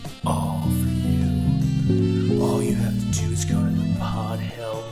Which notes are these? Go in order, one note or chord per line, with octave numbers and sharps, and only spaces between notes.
G#1 F#2 D#3 F#3 A#3
E2 B2 F#3 B3 D#4
E2 C#3 F#3 B3
C2 C3 D#3 G3 C4
G#2 F3 A#3 C#4 F#4
B2 G#3 C4 F4 G#4
A#1 A#2 G3 A#3
G1 F#2 D#3
G#1 G2 E3 G#3 B3
G#2 F3 A#3